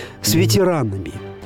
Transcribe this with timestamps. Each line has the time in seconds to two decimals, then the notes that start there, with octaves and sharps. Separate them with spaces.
0.27 G#2
0.31 A2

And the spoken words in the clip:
с ветеранами.